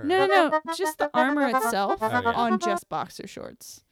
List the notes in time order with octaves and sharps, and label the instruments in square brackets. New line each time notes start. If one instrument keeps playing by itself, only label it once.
[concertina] C#4 C#5
D#5
D4 D5
D#4 D#5
E4 E5
D#4 D#5
D4 D5
D#4 D#5
D4 D5
C#4 C#5
C4 C5
A4
A#3 A#4
G4
A3 A4
B3 B4
A#3 A#4
G4
F#4
F4